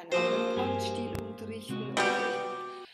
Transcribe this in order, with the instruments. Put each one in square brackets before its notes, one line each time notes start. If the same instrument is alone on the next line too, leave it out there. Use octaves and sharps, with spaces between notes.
[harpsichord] A#1 F3 C5 [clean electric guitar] F#4 F5
[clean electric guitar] G2 G4 G#5
C3 G#3 F#4
[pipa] G3 B3 G4 [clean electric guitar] F#4 D5